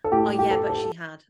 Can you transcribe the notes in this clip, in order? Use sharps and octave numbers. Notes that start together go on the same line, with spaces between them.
A4
A2 G4
G4
A4
A4